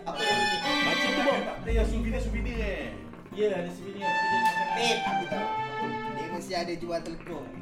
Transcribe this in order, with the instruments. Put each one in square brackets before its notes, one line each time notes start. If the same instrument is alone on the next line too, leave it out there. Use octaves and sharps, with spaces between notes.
[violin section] G#5 F#6 A6
C4 D4 C#6 D6 G6 B6
[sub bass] G#1
[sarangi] A5
G5
A4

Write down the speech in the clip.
Apa yang unik? Makcik Kau tu takkan tak Ada yang pergi? souvenir-souvenir eh. Ya, ada souvenir apa tu dia ada makanan. Eh, aku tahu. Apa? Dia mesti ada jual telekong.